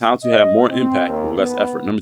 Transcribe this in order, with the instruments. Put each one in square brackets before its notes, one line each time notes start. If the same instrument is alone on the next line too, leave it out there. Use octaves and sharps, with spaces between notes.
[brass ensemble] D#5
C4
D#2
B3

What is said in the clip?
how to have more impact with less effort. Number